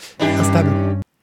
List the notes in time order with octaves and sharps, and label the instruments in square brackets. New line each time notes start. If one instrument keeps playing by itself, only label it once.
[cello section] G2 C#4 [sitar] D#3 D4 G4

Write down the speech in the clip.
instable